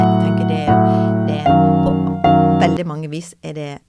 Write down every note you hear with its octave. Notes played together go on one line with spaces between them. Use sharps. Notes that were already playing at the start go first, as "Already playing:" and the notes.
Already playing: A2 F#3 F#5
A2 F#3 F#5
F#2 D#3 F#3 F5
F#2 D#3 F#3 F5